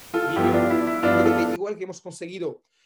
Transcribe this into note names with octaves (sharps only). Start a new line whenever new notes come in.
F4 A4
F4
G2 F3 B3 E4 G4
D4 F4
E4
E4
G2 F3 B3 D4 F4
F4 A4